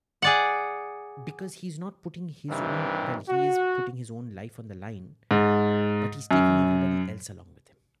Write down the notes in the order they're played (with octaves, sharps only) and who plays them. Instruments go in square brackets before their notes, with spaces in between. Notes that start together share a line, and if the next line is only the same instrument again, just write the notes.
[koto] G#4 D5 F#5
[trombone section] G2 C3 D#3 E3
F#4
[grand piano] G#2
F#2